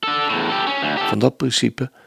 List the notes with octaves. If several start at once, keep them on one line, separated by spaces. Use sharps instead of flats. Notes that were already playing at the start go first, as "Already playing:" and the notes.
D4 A4
E2 A2
G4 A4
C#4
D2
G4 A4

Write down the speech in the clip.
Van dat principe